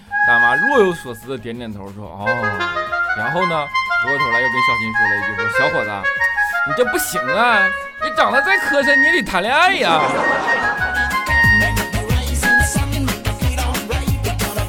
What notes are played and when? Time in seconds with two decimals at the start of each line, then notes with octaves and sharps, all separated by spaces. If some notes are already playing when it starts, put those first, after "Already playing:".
0.13 G#5
2.26 C5
2.43 G#4
2.60 F4
2.76 D#5
2.92 F5
3.09 F#5
3.25 G#5
3.41 C6
3.75 C6
3.91 F5
4.07 A#5
4.19 C6
4.32 A#5
4.44 A#5
4.56 C6
4.95 G#5
5.05 A#5
5.22 C#5
5.38 A#4
5.54 C5
6.04 C#5
6.20 A#5
6.37 G#5
6.54 F5
6.70 D#5
6.86 F#5
7.15 D#5
7.27 C5
7.52 C#5
8.01 D#5
8.17 D#5
8.34 G#5
8.51 A#5
8.66 G#5
8.83 A#5
9.98 C6
10.23 A#5
10.48 A#5
10.64 G#5
10.81 F#5
10.97 G#5
11.13 C6
11.29 A#5
12.44 G#5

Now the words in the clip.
大妈若有所思的点点头说：“哦。”然后呢？回过头来又跟小新说了一句：“说小伙子，你这不行啊！你长得再磕碜，你也得谈恋爱呀。”